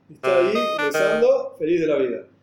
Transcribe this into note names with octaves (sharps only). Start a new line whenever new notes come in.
C3
D#5
D4
D#3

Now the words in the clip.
Está ahí rezando, feliz de la vida.